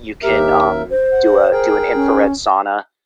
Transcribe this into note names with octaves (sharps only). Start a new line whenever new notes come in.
D#2 G4 A#4 E5
C5
F#5
G#4 A#4 G5
C#4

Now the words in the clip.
You can um, do a do an infrared sauna.